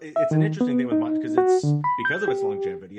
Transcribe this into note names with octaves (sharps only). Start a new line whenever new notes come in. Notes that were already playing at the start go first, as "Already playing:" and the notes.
E5
D#3
B3
D#4
F#4
D3
B5
G6
G4